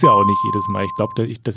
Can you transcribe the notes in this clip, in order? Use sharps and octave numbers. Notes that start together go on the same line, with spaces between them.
C6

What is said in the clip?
ja auch nicht jedes Mal. Ich glaube, das